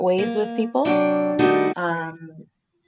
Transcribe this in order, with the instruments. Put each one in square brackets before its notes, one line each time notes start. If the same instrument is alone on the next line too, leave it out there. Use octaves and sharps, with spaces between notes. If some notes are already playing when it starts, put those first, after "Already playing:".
[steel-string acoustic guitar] A#3
C3 F#3 D4 G5
D#3 G3 A3 D4 D#4 F#4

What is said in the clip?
ways with people. Um